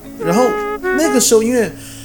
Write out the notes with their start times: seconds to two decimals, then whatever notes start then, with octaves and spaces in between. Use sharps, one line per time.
0.20 A#4
0.23 G#4
0.82 F#4
1.03 G#4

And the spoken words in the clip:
然后那个时候，因为